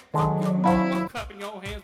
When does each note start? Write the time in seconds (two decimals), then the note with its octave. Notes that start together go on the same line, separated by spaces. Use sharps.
0.14 D3 D#3 F#3 G#3
0.64 D4 E4 C5 F5 F#5 A#5 B5